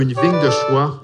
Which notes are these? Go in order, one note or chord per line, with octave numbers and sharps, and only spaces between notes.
G4 C#5
B4 D5
A4